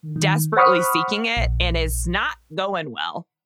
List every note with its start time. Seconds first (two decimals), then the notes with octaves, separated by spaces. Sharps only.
0.16 D#3
0.57 C5 F#5 B5 C#6 D#6 F6
1.37 A#1